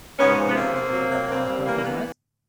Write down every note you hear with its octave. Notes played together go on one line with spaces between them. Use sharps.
G#2 B3 C#4
F3
B3
C3 A#3 C4
C3
F#3
F#3
G2 A#3 C4
G3
E3 A#3
A#3
E3 B3